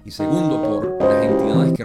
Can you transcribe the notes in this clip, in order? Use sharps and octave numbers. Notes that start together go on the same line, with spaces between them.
D#3
C#5
F#4
C#2 C5 D#5
E4 G4
E3 C4